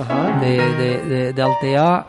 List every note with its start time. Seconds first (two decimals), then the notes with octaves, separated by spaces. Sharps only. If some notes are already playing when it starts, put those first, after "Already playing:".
0.10 B3 C#4 E4 C#5 E5
0.26 C3 G#3 C#4 F#4
0.58 D#3 A#4 A#6 D#7
0.88 G4 C5
1.43 D5 A#5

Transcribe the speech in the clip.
-huh. d'Altea,